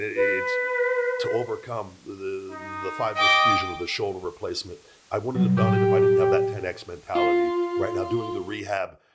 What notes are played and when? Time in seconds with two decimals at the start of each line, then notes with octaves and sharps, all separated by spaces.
0.16 B4
2.50 D#4
3.16 D#5 G5 D6
5.35 B2 F#3 G3
5.57 A2 G4
7.15 F4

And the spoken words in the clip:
it, it's to overcome the the five disc fusion of the shoulder replacement. I wouldn't have done it if I didn't have that 10x mentality. Right now, doing the rehab